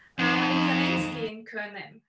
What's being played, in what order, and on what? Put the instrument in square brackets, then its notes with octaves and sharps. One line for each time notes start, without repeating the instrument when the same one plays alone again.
[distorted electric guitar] F2 [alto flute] D#4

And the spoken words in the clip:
äh, in Karenz gehen können.